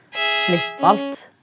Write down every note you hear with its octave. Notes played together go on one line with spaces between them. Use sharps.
G#4 E5
C#4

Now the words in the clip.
slipp alt.